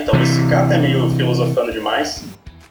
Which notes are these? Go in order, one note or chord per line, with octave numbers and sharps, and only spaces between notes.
C3 E3